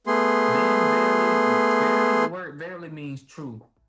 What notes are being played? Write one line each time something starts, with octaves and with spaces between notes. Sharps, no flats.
A3 B3 G#4 C6